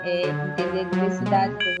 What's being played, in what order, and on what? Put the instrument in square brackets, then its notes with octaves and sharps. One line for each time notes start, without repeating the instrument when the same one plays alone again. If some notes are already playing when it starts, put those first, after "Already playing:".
Already playing: [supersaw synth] F#3 [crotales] G#6
[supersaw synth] D3
F3
F#3
G#3
[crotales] G#6 D7 F#7